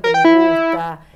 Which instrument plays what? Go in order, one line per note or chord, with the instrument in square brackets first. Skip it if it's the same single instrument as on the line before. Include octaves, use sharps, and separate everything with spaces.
[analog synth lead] A#4
G5
E4